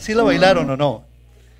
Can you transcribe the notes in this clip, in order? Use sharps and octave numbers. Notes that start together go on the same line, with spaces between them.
C#3 E3 B3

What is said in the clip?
¿Sí la bailaron o no?